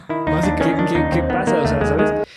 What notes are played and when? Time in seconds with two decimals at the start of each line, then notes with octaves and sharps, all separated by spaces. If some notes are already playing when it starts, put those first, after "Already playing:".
0.09 D#3 E4
0.27 D#2 D#4
0.43 D#2 D4
0.61 D#3 C#4
0.79 D#3 D4
0.95 D#2 D#4
1.12 D#2 C4
1.30 D#3 B3
1.47 D#3 A#3
1.65 D#2 A3
1.81 D#2 G#3
1.99 D#3 G#3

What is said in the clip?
¿qué, Básicamente. qué, qué pasa? O sea, ¿sabes?